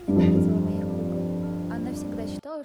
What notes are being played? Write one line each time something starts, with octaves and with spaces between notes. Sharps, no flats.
G2
F2
F2